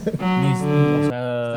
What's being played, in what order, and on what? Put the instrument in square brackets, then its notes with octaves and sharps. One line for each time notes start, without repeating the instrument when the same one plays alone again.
[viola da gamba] F#3
D3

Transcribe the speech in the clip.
ni- o sea.